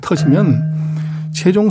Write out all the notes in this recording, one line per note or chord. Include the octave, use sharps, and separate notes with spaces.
D#3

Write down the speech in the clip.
터지면 최종